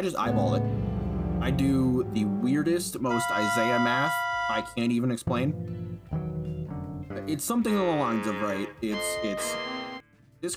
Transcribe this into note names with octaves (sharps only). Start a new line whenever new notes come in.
D2 A2 C#3 G#3 B3
B1 E2 D3 E3 F3 G3
G#2 F#3 G3
F5 B5
G2 A#2 E3 F3
E1 D#3 E3 F#3
F1 F#2 D3
G2
G#2
F2 D#5 C6
E2 A#3 C6
C4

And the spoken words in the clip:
just eyeball it. I do the weirdest, most Isaiah math I can't even explain. It's something along the lines of right. It's it's this